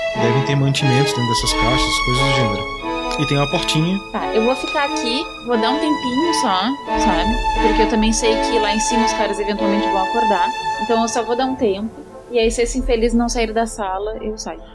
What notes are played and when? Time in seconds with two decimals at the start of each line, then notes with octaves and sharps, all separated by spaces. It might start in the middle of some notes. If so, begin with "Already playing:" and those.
Already playing: E5
0.15 A3 E4 G#4
0.81 D#4 G#4 G#5
1.15 B5
1.48 D#4 A4 C#6
2.16 A3 C#4 G#4
2.83 B3 E4 A4 D#6
3.51 A3 E4 A4
4.18 C#4 F#4 A4 D#6
4.85 D#4 A4
5.53 A3 E4 A4 B5
6.20 D#4 A4
6.88 A3 D#4 A4 A5
7.55 A3 D#4 A4
8.23 C#4 E4 A4 A5
8.90 A3 E4 A4
9.57 C#4 E4 A4 A5